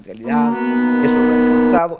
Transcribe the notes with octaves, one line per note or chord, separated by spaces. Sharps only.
A#3 E4
F#3
B3 C#4
D#3
A#2
G#3
D#4
A#2
G#3
C#4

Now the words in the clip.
realidad, eso lo he alcanzado,